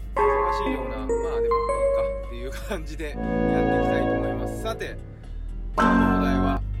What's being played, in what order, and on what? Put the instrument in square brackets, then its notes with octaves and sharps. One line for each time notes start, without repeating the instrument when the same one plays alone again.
[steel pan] G#4 C#5 [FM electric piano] A5 B5 C6
[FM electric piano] C4
A#4
C6
C#5
[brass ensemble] A1 [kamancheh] B3 C#5
[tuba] F#2 [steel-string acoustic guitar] F#3 A#3 A5 [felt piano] C6 E6 G6